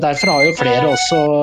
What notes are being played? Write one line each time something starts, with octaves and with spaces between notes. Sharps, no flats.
C7
B3
F#5